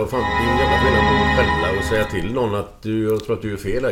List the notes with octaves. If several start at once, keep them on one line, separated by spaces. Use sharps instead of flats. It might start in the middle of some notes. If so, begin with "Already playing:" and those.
D2 G#3 C4 G#5 B5 A#6